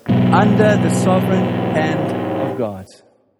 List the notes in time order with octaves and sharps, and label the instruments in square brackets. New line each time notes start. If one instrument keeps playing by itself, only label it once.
[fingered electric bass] G#2 B2 F#3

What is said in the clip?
under the sovereign hand of God.